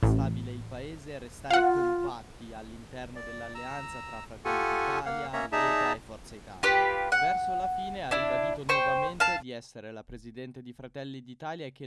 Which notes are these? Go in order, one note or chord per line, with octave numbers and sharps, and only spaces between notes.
A1
F4 F5 F#5
D5
A#5 E6
F4 G4 A4 F#5 G#5 C#6
A#3 F5 F#5
A#3 C#4 C#5 E5 A#5
D#4 G#4 D5 E5 A5 A#5
F4 G4 B4
F#5
D4 E4
C5 G5 C#6
F5 A5